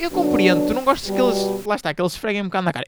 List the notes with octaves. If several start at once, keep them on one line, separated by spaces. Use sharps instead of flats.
B2 D3 F#3 D4
B2 G3